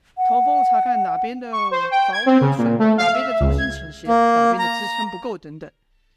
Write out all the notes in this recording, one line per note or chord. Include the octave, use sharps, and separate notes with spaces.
F#5
C#6
C5
G5
G#6
C4
C#3
A#2
A3
F5
E5
C#2
G#6
A#3
A#5